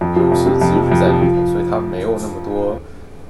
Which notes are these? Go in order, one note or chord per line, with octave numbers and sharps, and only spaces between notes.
F2
C3 F3
F2
C3 F3
F2
C3 F3
F2
C3 F3
F3